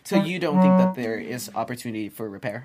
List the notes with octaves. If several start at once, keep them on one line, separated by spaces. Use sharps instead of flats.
G3
F#3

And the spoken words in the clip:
so you don't think that there is opportunity for repair?